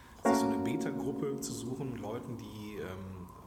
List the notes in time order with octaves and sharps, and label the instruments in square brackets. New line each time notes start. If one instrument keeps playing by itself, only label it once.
[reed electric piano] A3 A#3 C#4 F#4 A#4 F5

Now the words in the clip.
sich so eine Beta-Gruppe zu suchen, Leuten, die ähm,